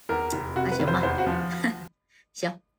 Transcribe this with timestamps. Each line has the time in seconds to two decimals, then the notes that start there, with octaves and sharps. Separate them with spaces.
0.09 E2 A#4
0.33 F1
0.56 C3 F#4
0.72 B4
0.80 F1
0.88 C5
1.03 E2 C5
1.18 F#4
1.27 F3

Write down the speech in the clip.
那行吧，行